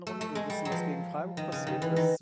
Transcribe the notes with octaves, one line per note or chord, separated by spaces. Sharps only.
A3
A3
G#3
G3
F#3
F3
D#3
C#3
D#3
E3
D#3